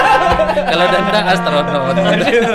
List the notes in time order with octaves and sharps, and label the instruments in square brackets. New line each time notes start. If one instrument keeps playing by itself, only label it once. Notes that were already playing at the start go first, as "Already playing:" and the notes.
Already playing: [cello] D#3 [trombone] C4
[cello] F#3
[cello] F3 [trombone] C4
[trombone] A#3
[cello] F3